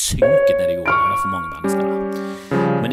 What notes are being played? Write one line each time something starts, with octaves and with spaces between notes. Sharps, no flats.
C#5
C#6 F6 D7
G3 C#4 G4
C#3 F3 G3